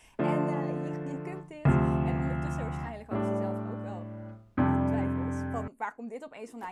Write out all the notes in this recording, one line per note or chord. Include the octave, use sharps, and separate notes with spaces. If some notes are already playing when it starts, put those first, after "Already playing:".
D3 F3 A3
D2 C3 F3
A2 G3 D4
F2 C3 G3 D4